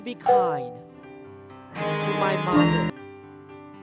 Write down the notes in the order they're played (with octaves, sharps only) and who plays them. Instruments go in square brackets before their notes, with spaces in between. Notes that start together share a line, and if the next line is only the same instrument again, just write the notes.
[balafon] B4 F#5 G5
[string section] D3 D#3 G#3
[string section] C#2 D3 A#5 [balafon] E3 D4